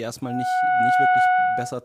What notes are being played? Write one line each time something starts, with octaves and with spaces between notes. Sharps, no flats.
F#5